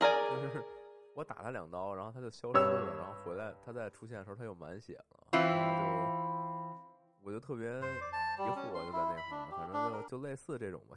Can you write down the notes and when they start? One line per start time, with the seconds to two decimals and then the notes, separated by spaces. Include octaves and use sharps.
0.01 G#4 A#4 D5 G#5
2.54 G2 C#5 E6
5.33 E3 C4 E4 F4
7.82 C5
8.01 D5
8.13 A5
8.38 G3
8.56 C#4
8.74 C6
8.93 E4
9.17 B5
9.31 D4
9.51 G4
9.73 D4
9.93 A#4